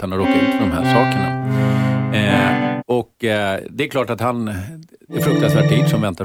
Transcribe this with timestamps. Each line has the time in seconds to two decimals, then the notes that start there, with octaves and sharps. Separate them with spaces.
0.20 C4 C#4 G4
0.79 C3 G4
1.43 G#2 C3 G#3
2.27 D3 G3 B3
5.08 D3 E3 D5 A#6